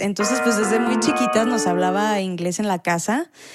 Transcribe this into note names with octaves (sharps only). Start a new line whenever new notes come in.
B3 A#4 D5 D#5 C6
B3 F4 G4 A4
A3 A#3 F4
C#5 D#5 F#5
D4 A4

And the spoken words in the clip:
Entonces, pues desde muy chiquitas nos hablaba inglés en la casa